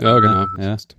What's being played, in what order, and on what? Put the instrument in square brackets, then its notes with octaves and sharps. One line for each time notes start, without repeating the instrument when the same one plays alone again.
[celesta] E6